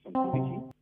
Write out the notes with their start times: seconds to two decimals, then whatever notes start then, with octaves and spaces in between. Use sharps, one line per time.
0.15 C4
0.24 F#3
0.33 C3